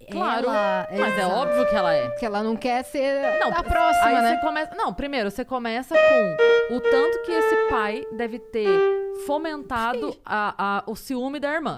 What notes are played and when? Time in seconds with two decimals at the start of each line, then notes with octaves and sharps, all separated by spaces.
0.54 D#5
0.98 C5
1.44 D5
3.23 D#5
3.68 F5
5.95 D#5
6.39 A#4
6.85 A#4
7.30 A4
8.65 G4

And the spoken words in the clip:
Claro. Ela- mas é exato. óbvio que ela é. Porque ela não quer ser Não, a próxima, aí né? Você começa, não, primeiro, você começa com o tanto que esse pai deve ter fomentado a, a- o ciúme da irmã.